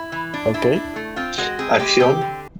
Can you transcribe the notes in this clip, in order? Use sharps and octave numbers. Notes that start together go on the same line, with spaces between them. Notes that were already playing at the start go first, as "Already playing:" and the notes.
Already playing: E4
E3
D4
D4 E4
D4
A3
C4 F4
G#3 F#4
C4 G#4
G#3 G4
C4 G4
D3